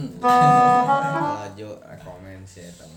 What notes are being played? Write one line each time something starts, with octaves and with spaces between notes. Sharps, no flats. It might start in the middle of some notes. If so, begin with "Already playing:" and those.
B3
C#4
C#4
E4
D4